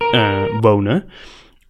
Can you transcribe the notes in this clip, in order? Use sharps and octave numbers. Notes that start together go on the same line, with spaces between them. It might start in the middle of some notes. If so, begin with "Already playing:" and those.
A#4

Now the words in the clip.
wonen.